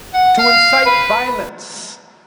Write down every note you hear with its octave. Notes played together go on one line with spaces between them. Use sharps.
F#5
F5
B4